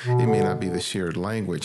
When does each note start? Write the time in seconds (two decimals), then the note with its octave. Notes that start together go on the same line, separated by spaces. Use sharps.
0.02 B2
0.25 D3